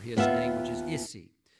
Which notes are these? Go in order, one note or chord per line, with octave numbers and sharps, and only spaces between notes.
D#2 B3 F4 E5